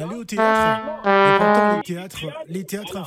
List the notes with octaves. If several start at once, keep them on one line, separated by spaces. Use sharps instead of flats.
A3
G3
G#3